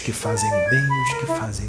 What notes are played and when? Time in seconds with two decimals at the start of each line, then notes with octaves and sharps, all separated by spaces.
0.23 A#4
0.36 A5
0.51 D5
0.67 G#6
0.90 B5
1.11 A#4
1.28 E4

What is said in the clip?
que fazem o bem e os que fazem